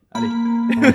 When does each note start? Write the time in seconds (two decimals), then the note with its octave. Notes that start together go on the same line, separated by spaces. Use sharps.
0.15 A#3 B5
0.45 A#3
0.77 A2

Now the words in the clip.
Allez.